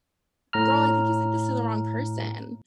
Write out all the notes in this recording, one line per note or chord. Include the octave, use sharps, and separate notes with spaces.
A2 A#5 F6